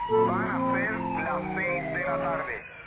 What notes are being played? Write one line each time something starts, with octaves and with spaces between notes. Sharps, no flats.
A#2 F#3 C4 A4
A#2 F3 C4
A2 F3 C4
F#2 D#3 F#3 C5
C2 C3 D#3 C5
D#2 C#3 F3 C#5